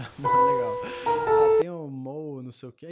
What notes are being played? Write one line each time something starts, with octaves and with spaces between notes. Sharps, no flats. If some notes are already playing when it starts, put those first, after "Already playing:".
B4 B5
A#4 A#5
A4 A5